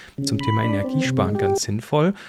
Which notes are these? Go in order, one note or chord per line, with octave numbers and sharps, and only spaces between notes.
C#3
B5
D4
C4
C3
G#3
G4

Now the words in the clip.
zum Thema Energiesparen ganz sinnvoll.